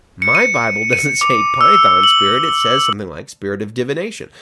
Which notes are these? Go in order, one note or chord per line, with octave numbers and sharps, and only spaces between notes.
C#7
D#7
D#7
D6
E6
F#7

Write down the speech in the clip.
My Bible doesn't say Python spirit, it says something like spirit of divination.